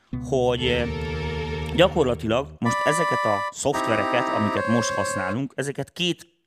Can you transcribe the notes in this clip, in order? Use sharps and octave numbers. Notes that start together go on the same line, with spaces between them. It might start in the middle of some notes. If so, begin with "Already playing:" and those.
C#2 B2 B3
D#2 A#3 A4 A#4
D5 B5
C4 D#4 E4 G4 A#5
C5 C#5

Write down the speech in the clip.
hogy gyakorlatilag most ezeket a szoftvereket, amiket most használunk, ezeket két,